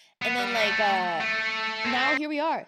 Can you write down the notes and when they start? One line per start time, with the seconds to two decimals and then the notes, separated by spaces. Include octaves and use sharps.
0.22 B3
0.40 G3
0.56 A3
1.21 A3
1.85 C4